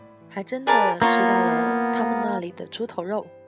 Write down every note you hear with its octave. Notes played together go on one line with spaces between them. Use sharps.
G#4 A#4 B4 D5 A5
A#3 B3 F4 C#5 A#5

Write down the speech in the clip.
还真的吃到了他们那里的猪头肉，